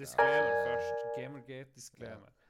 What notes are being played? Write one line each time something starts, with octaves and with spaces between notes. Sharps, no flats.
A#4 D5 G#5 G#6